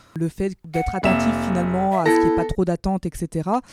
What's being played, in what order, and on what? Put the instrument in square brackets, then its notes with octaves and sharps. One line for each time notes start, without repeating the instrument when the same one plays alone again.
[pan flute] F#5
[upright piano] F1 E5 E7 [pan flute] A#3
[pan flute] E5
[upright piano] B3 A4 A#6 [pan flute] E4